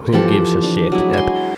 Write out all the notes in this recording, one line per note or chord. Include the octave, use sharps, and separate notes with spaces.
E3 F3 G4 A4
D4
F#3 G#3 E4
G#5 C6